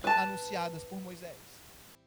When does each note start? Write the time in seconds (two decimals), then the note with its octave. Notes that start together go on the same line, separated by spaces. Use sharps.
0.04 B4 A5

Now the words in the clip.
anunciadas por Moisés.